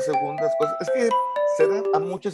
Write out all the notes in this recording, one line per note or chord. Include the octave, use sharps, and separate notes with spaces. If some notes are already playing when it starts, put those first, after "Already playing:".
Already playing: C5
G5
E5
E6
C5
B5
D5
G4
G4